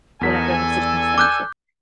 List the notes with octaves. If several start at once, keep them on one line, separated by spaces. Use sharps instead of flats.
E2 D#4 A4 A#4 F#5 G#5 B6
D5 E6
D6 F#6 G6